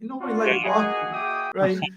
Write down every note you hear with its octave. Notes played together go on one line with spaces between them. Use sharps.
D4 F4 F#4
A#3 F#4 G#4 D#5 F#5 G#5
F#4 G#4 E5 G5 D6 D#6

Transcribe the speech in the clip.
Nobody likes yeah, broccoli, right?